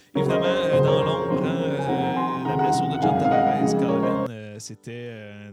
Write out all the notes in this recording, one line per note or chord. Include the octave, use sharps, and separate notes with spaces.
C#2 C#3 F#3 A#4 C#5
C5 D#5
C5
F#1 F2 C#3 C5
A#4 C#5
C5
A#4
F2 C#3 F#3 C#4 C5
A#4
G#5
F1 F2 C3 D#3 A#3 F#5 A#5
F#5 A#5
G#5 C6
F1 D#2 C#3 F#5 A#5
F#5 A#5
F#5
G#1 F#2 D#3 G#3 F5 G#5
F5
D#5 F#5
F2 C#3 G#3 C#4
A#4 C#5
C5 D#5